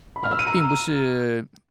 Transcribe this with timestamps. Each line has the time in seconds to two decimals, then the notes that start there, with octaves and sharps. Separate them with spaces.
0.16 B5
0.24 F6
0.31 E6
0.39 D#7
0.47 A#5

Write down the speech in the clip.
哦，并不是。